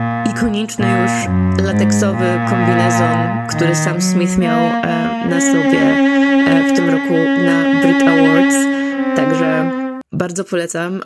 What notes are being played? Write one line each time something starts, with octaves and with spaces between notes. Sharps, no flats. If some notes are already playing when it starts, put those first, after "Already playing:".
Already playing: A#2
A#2
F#2
G#2
A#2
D#3
F#3
A#3
A#3
C#4
C#4
C4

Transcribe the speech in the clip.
ikoniczny już lateksowy kombinezon, który Sam Smith miał e, na sobie e, w tym roku na Brit Awards. Także bardzo polecam.